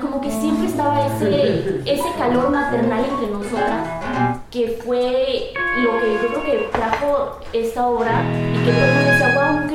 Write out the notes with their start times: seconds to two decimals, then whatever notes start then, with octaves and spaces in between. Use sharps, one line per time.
0.22 A3
0.68 A2
2.00 B5
2.14 G#2
2.27 E2
2.41 C#6
2.54 G#6
2.68 B2
2.83 C5
2.98 C4
3.10 C#6
3.42 B3 A4 B4
3.55 G#3 C4 G#4 A4 D5
3.68 E3 E4
3.85 E3
4.01 F#3 G#3 A3 B3 C4
4.13 B2 G3 A#3 C4 G#5
5.56 F4 C#5
8.05 B2 E3 G#3
8.68 G#5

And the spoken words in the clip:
como que siempre estaba ese, ese calor maternal entre nosotras que fue lo que yo creo que trajo esta obra y que todo el mundo decía, wow, nunca